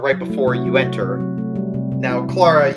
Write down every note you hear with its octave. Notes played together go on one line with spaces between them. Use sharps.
F#3
E4
A3
C3 F#4
F#3
F#4
C3
C3
F#3
A3
G3
C3
C3
G3 E4
C3
E3